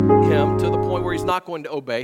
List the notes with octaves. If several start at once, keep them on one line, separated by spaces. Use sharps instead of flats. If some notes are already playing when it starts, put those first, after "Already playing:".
Already playing: G#2 F#3 C#4
G#4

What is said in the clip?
him to the point where he's not going to obey.